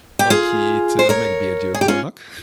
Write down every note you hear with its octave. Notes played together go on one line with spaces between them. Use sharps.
G4
F4 G#4
C5
A#4 C#5
G#4
G4
C#4 F4